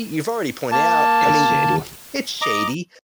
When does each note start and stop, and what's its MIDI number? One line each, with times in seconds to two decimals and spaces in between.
0.72 1.75 58
0.72 1.75 81
2.42 2.68 75
2.42 2.68 82
2.42 2.68 86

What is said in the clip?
You've already pointed out. I It's mean, shady. it's shady.